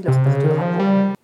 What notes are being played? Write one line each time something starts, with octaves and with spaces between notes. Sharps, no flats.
C3
C#3
D#3
F3
G3